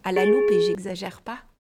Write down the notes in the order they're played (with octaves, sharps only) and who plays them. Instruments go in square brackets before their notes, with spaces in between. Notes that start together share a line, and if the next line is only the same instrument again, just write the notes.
[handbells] G#4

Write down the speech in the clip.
à la loupe, et j'exagère pas,